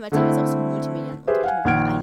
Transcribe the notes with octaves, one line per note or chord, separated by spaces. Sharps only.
D3 A3 C4 E4
G4 G#4 B4 C5 E5
F5 F#5 G#5
A#1 D#3 F#5 F6 G#6 D7